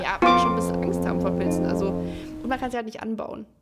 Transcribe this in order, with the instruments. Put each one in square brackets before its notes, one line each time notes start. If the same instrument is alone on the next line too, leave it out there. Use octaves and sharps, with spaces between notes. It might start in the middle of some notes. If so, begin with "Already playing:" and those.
[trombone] F2 [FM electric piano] B3 [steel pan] F4 D6
[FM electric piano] D#4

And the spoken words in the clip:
ja. schon ein bisschen Angst haben vor Pilzen. Also und man kann sie halt nicht anbauen.